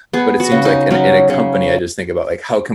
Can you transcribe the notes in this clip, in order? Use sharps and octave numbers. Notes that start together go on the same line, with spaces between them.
B3 G#4
F#4
C#3
D#4
F#3 C#4
C#3